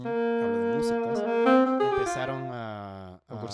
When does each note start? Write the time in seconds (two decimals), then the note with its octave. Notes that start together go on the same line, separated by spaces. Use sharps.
0.05 A#3
1.16 G#3
1.26 A#3
1.46 C4
1.66 C4
1.80 G#4
1.92 G4
2.06 F4